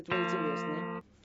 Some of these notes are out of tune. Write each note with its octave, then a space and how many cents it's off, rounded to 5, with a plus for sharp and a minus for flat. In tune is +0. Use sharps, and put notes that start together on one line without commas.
F3 +0 A#3 -45